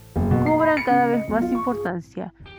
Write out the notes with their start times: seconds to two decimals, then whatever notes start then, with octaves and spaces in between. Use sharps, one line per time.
0.16 F#1
0.31 B2
0.46 C7
0.60 B5
0.77 C#7
0.90 C#3
1.13 D#5
1.28 B1
1.41 F4
1.55 C#6
1.71 G#4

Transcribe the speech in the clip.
cobran cada vez más importancia